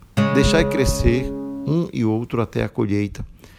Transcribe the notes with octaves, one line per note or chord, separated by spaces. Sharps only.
C#3 G#3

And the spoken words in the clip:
Deixai crescer um e outro até a colheita.